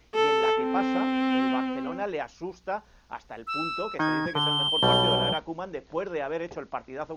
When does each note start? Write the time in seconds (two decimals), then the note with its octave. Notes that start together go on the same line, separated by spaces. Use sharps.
0.15 A4
0.62 C4
3.47 E6
3.99 D#3 D#4 D#5 G#6
4.35 D3 G7
4.83 B1 B2 G3